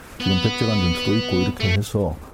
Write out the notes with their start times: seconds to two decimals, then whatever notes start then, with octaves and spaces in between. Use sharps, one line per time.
0.20 B3
1.60 A3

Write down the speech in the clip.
지금 백제간 전투도 있고 이렇게 해서